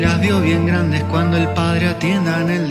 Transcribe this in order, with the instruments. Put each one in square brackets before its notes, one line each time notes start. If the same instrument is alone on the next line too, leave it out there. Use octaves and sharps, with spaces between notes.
[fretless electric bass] F#2 G#3 A#3